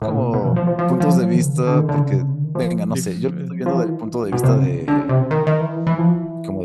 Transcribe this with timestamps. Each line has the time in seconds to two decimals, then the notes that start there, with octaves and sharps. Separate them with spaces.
0.02 A2
0.13 A#2
0.23 B2
0.33 B2
0.45 F3
0.56 F3
0.67 F3
0.79 F3
0.89 F#3
1.00 F3
1.12 F#3
1.23 F3
1.34 D#3
1.44 C#3
1.56 D#3
1.67 D3
1.78 D#3
1.89 D3
2.00 C#3
2.11 C3
2.21 C#3
2.33 D3
2.43 D#3
2.55 F3
3.54 F#3
3.66 F3
3.76 E3
3.87 D#3
3.99 E3
4.05 D#3
4.10 E3
4.21 F3
4.32 B2
4.44 C3
4.54 C#3
4.88 D3
4.98 C#3
5.09 C3
5.31 D#3
5.47 D#3
5.61 E3
5.87 E3
5.98 F3
6.08 E3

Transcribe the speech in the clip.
como puntos de vista porque Venga, no sé, yo estoy viendo del punto de vista de como